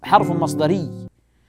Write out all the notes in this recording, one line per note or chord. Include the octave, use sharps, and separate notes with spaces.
C3
A2 D3 F#3 C4 F#4